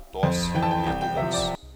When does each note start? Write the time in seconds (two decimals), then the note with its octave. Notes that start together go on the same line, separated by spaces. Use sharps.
0.23 F2 C5
0.55 E3 G5
0.63 A5
0.71 G5
0.86 C2 G5
1.02 G5
1.17 C3 F3 E5
1.34 D5